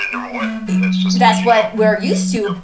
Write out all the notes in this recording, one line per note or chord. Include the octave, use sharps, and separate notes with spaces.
B3
A3
F#3
F#3
F#3